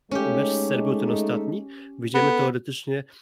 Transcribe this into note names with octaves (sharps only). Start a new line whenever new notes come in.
G#3 A3 C#4 D#4 G4
B3 A4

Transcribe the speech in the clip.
mecz z Serbią, ten ostatni, wyjdziemy teoretycznie